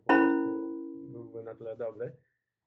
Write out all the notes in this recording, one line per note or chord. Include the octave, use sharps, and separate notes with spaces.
C#4 E4 A#4 C5 B5